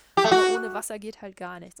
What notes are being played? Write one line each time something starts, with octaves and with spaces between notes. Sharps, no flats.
G4
A3
F#4